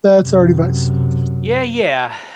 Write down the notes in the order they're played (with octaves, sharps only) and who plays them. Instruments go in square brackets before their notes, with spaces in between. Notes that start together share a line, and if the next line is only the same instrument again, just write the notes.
[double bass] F#2 C3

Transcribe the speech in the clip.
That's R T Vice. Yeah, yeah.